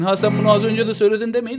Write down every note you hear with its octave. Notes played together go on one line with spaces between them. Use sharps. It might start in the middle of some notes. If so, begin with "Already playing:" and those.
C3 F3 G#3